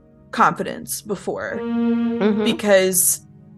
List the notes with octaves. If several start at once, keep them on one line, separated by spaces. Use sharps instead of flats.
A#3